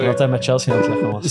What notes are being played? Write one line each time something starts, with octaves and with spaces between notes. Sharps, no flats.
B1 B4 C#5
D4 G#4 B4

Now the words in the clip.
Omdat hij met Chelsea aan het lachen was.